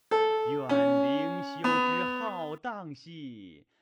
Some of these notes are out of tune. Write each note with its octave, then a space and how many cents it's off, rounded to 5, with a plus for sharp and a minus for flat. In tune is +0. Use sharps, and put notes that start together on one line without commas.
A4 -10
C#4 +15
B3 +25